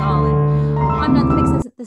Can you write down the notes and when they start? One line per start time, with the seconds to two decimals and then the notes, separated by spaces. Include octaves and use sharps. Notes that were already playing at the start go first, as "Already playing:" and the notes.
Already playing: D2 C6
0.09 D3
0.33 D2
0.57 D3
0.76 A#5
0.81 E1 C6
0.90 E6
0.98 D6
1.05 D2 C3 E3
1.29 E1 E6